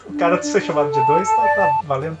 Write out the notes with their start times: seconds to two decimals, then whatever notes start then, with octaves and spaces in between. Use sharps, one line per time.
0.09 D4
0.25 D5
0.42 D4
0.58 D4
0.75 A4
0.91 A5
1.07 A4
1.25 A5
1.40 D5
1.58 A5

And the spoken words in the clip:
O cara ser chamado de dois tá, tá valendo.